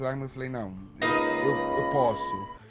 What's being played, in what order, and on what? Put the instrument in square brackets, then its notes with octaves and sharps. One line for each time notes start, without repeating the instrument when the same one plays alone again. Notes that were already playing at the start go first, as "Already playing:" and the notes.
[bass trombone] C#2 [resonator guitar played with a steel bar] A#3 D#4 B4 [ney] B5 [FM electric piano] A#6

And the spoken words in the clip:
lágrimas e falei: não, eu, eu, eu posso,